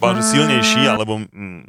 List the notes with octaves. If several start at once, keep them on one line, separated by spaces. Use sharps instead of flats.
F#3
A3